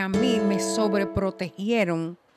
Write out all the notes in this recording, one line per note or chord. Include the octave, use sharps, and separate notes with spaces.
G3 E4 A4 C#5 F5